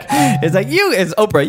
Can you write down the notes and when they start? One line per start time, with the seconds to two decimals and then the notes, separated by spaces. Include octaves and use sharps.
0.10 G#5
0.17 C#3 F#5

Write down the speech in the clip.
it's like you, it's Oprah.